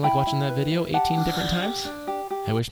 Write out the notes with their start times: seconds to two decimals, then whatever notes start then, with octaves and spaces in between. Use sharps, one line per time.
0.04 E4 G5 B5
0.27 E4
0.49 B4
0.72 E4
0.94 G4 F#5 A5
1.17 D4
1.39 D4
1.62 G4
1.85 D4
2.07 G4
2.30 G4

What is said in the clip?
like watching that video 18 different times? I wish